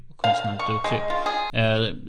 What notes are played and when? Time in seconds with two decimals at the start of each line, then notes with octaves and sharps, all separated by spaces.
0.24 F5
0.59 C#6
0.84 G#3
1.10 F4
1.26 G#4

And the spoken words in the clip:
och Konstnärligt uttryck. Eh,